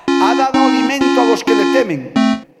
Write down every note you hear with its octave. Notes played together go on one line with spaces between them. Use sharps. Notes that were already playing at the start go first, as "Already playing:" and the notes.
C#4 F4
C4 D#4
C#4 F4
C#4 F4
A3 C4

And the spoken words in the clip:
Ha dado alimento a los que le temen.